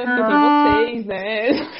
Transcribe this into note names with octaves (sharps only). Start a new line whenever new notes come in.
B3
A3
D4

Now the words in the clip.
É porque tem vocês, né?